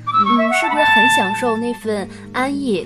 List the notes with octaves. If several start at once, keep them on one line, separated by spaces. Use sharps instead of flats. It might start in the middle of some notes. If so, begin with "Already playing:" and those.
D6
E6
C#6
E5
F#5
A5
B5
A5